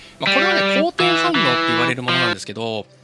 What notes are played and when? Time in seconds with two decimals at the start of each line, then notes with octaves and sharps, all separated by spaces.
0.27 G3
1.00 E3
1.36 E3
2.09 F3